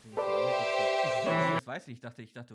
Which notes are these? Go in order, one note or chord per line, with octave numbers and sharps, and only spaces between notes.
G4 A4 B4 C5 D5
E5
E3 B4 C#5